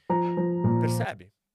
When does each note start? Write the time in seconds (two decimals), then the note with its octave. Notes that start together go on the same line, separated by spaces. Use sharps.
0.09 F3 A#5
0.37 F3
0.64 A#2